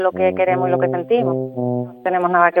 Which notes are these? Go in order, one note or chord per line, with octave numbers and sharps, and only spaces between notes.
F#2
C3
C3
B2